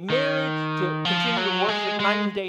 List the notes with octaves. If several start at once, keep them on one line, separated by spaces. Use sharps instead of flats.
D#3
F3
F#3
G#3
G#3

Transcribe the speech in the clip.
married, to continue to worship night and day